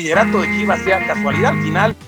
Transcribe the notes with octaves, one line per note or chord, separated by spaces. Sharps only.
F2 F3 G#3 A#3
G#3
A#3
F4
A#3
G#3
G#2 D#3 G#3 A#3